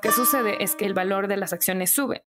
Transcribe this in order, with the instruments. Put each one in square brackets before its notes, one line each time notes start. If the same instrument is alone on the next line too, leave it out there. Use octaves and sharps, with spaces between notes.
[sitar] D#4 D5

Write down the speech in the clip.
que sucede es que el valor de las acciones sube.